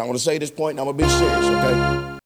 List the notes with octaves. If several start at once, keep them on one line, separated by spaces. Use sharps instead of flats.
C#2 F4 F6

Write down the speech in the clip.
I want to say this point and I'm to be serious, okay?